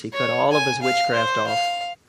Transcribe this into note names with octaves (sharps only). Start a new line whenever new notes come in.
C#5
G#5
F5
C5
F5